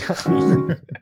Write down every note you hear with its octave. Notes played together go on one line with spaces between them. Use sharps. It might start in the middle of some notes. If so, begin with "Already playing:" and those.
D#3 G#3 C#4 F#4